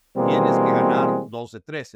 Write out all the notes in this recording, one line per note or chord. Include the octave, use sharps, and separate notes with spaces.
B2 E3 G3 G#3 A#3 C4